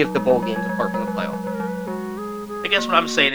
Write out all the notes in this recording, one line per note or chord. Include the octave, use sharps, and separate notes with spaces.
F#3 D#4
G#3
F#3
G#3
C#5
F#3
G#3
F#3
G#3 B4
F#3
G#3
F#3
B4
G#3
A#4
F#3
B4
G#3 F#4
G#4
G#4
A#3 F#4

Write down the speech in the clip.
of the bowl games apart from the playoff. I guess what I'm saying